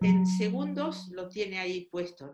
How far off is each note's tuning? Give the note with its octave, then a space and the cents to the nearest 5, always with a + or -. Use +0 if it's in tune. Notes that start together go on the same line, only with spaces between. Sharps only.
F#3 +0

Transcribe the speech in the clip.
en segundos lo tiene ahí puesto,